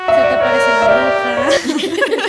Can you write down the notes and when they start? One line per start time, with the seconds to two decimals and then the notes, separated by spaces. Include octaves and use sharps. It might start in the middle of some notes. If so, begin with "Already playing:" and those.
Already playing: F#4
0.08 E5
0.23 D5
0.40 A#4 C#5
0.82 E5
0.89 G4 D5
1.37 C#5